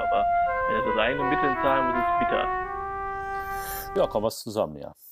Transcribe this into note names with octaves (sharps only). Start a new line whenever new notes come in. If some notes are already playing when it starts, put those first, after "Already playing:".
Already playing: F5
C5
B4
F#4
E4
F4
F#4
G4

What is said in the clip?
Aber wenn das aus eigenen Mitteln zahlen musst, ist es bitter. Ja, kommt was zusammen, ja.